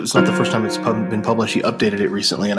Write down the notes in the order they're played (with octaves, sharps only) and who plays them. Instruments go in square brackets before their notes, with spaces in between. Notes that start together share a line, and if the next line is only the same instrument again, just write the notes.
[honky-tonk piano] D#3 F#3 F4 C5 F6 F7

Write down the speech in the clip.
was not the first time it's been published. He updated it recently, and